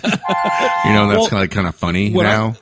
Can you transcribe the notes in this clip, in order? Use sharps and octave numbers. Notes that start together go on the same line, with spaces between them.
F5 G5 A5 C6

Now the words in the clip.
know, that's Well, kind of kind of funny What I- now.